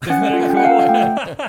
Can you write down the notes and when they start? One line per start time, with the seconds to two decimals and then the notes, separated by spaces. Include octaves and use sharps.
0.10 C#4 F#5
0.30 F4 A4
0.49 C#4 G5
0.57 F#5
0.65 F5
0.70 F4 A4 F#5
0.89 A3 G5